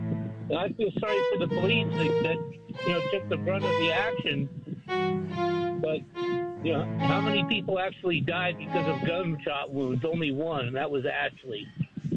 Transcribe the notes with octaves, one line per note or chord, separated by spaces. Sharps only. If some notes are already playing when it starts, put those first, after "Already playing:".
Already playing: A2 E3
B4
A2 E3 A#4
A#4
C5
G#2 D#3
B4
G2 E3 F#4
F4
F4
A2 E3
C#4
G#2 E3
C#4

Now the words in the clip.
And I feel sorry for the police that, that you know took the brunt of the action. But you know, how many people actually died because of gunshot wounds? Only one, and that was Ashley.